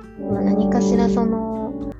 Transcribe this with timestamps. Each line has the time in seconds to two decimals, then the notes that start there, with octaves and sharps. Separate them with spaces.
0.17 D2 D3 G3 C#4
1.50 D2 D3 G3 C#4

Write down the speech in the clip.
まあ、何かしらその